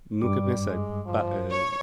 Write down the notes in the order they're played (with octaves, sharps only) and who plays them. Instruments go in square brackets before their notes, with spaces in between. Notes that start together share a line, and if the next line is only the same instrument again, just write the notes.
[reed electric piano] G2 D6 [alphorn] G3
[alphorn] G#3
F3
[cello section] C#5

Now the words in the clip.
nunca pensei. Pá, eh,